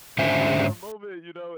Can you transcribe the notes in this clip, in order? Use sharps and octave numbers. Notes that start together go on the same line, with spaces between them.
G#2 D3 C#4 C5 E5 G#5